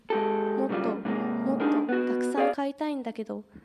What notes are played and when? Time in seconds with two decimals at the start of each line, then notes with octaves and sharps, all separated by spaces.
0.10 G#3 G4 A4
0.69 A#2 C#3 F#3 G3 F4
1.05 G#2 C3 D#3 G#3 A#3
1.60 D4 D#4 G4 G#4 A#4
1.89 B3 F#4
2.38 G#4 D5 F5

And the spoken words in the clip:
もっと、もっとたくさん買いたいんだけど、